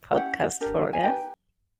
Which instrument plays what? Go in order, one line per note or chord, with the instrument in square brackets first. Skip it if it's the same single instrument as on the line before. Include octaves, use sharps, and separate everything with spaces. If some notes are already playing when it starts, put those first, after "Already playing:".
[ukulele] C#4 E4 G4 F#5
D4 G4 A#4
G#5
D#4 G4 B4 G5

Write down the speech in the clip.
Podcast-Folge.